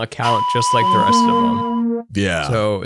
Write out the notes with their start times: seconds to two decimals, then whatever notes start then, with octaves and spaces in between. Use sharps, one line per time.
0.24 B5
0.81 F#3
1.08 A#3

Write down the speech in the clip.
account, just like the rest of them. Yeah. So,